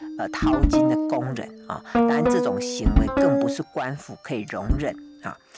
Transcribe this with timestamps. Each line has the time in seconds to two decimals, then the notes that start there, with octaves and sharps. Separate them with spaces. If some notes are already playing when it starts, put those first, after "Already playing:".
Already playing: D#4
0.42 D#4
0.53 D4
0.63 D4
0.73 D#4
1.33 A3
1.95 A#3
2.25 B3
2.86 C#4
2.96 C#4
3.07 C4
3.17 C#4
4.69 D4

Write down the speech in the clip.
呃淘金的工人啊。当然，这种行为更不是官府可以容忍。啊，